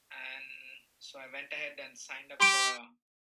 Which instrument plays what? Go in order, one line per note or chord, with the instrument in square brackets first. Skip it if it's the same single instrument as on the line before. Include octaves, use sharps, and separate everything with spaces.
[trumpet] G4 [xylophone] C6 D7